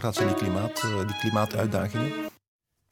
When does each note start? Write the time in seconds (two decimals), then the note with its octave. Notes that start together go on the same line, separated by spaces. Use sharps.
0.17 D#4 E4 F#4 C#5
0.77 B5 E6 F#6
1.10 G#5
1.51 G#3
1.92 A3 D#4